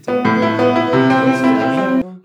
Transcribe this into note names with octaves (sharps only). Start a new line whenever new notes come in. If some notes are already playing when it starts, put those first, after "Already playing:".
B3
A2
E4
B3
E4
C3
C4
C4
E4
C4
C4